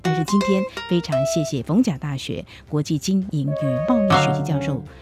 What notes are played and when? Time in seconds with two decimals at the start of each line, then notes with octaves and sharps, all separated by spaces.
0.05 F#4
0.28 C6
0.41 C5
0.77 A#4
1.12 E5
3.48 C#5 D#5
4.10 D3 F#3 F5
4.50 C#4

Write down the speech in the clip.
但是今天非常谢谢逢甲大学国际经营与贸易学系教授